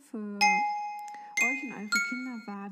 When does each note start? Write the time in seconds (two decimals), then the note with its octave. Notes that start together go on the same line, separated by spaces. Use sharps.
0.41 G#5 C7
1.37 C7 D#7
1.92 F6 C#7